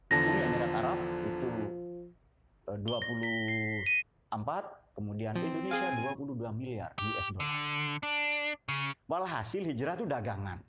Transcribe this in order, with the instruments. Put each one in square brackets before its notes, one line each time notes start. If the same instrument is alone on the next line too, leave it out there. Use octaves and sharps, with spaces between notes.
[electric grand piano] E2 D3 A5 [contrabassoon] F3 [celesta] A#6
[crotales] G7
A#6
B6
C7
D#7
[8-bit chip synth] F3 [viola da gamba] C4
[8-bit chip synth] G#4 F5 [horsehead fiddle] G#5
[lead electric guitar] G4
D3
D4
C#3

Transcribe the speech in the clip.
Uni Emirat Arab itu 24, eh, kemudian Indonesia 22 miliar US dollar. Walhasil hijrah itu dagangan.